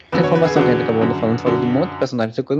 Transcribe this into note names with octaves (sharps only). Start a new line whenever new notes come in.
E2 D3 F#3 B4
C#5
B4
G#4
E2 D3 F#3 F#4
F#2 D3 F#3
F#2 D3 F#3